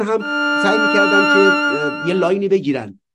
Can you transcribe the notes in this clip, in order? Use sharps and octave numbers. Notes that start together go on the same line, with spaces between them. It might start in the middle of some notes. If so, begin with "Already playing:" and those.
D4 F6